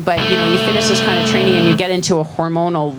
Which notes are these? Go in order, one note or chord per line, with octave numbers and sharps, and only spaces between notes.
C2 A3